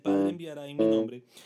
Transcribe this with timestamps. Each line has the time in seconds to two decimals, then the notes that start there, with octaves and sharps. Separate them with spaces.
0.06 G2
0.79 A2